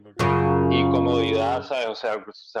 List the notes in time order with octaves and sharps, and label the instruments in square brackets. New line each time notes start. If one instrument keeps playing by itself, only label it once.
[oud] F#2 C#3 [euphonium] F4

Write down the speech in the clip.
Porque... Y comodidad, ¿sabes? O sea,